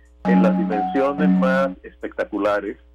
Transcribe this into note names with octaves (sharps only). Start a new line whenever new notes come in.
F#3 C#4 G#5
F#5
F#3 C#4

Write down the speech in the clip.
en las dimensiones más espectaculares,